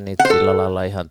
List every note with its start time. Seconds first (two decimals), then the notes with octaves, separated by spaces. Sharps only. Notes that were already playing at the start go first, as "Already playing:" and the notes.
0.19 F#5
0.25 C5
0.30 A4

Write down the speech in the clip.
niitä sillä lailla ihan